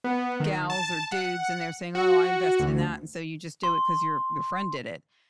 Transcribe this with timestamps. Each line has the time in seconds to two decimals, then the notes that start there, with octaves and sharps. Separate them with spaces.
0.04 B3
0.40 D#3
0.70 A5
1.12 F#5
1.95 F#4
2.60 D2
3.63 C6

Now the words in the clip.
gals or dudes and they're saying, "Oh, I invested in that," and so you just do it because your your friend did it.